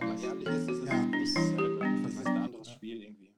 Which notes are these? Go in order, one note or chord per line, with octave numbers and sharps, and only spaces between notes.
F#3 A3 C#4 E4
F#4
E3 B3 D4 A4
F#4
G3 B3 D4 E4
D4
E3 G3 D4 E4
G4
G3 B3 D4
F#3 B3 D4